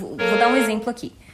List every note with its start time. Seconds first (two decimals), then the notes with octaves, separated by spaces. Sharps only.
0.18 A#3 A4 A#4 C#5